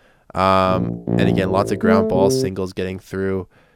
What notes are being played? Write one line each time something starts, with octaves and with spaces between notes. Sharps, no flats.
A#1
A#1
A1
A3
C3